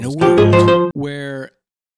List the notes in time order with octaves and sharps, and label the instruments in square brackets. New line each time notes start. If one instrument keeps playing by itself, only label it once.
[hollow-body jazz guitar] F3 G4
G#2 G#4
F3 C5
C5